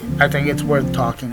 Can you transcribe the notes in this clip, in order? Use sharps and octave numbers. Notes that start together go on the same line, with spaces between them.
A#3
D2 D3 F3 C4
D4
A#3
C2 C3 F3 C4